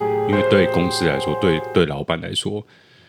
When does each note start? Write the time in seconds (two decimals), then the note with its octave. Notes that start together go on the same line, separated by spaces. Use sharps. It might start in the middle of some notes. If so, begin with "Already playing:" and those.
Already playing: A2 F#3 G4 G#4
0.33 C5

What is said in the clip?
因为对公司来说，对对老板来说，